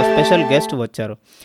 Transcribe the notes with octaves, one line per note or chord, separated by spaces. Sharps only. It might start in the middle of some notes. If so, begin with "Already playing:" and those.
Already playing: A3 G4 E5 A5